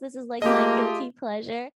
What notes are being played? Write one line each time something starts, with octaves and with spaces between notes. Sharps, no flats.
A3 A#3 F4 G4 G#4 D#5